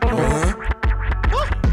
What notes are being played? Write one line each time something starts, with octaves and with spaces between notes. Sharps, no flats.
A#3
B3
A3
D#3
A3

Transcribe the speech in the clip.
uh huh.